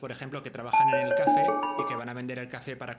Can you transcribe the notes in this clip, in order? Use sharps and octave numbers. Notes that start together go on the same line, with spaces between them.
A5
C#5
C#5
D4
G#4
B5
G#4